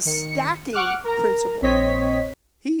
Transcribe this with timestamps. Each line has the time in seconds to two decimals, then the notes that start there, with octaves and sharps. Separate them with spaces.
0.05 D#3 C#7
0.73 F#5 C#6 D6 F6 F#6
1.04 A#4 A#5
1.62 A#1 C4 C#5 D#5 B6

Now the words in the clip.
stacking principle. He,